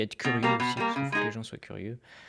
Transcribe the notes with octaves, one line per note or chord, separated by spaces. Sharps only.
B2
G3 A#3
B2
G3 A#3
C#3
G#3 D#4 G#4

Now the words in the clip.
être curieux aussi, parce qu'il faut que les gens soient curieux.